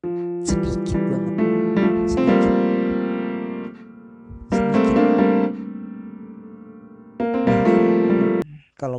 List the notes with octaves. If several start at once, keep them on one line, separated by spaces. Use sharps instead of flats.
F3
E3 G3
E3 G3
F3 A3
G3
F3 A3
C4
G3 A#3
G3 A#3
A3 C4
A#3 D4
G3 A#3
A#3
C4
G3 A#3
F3 A3
G3
A3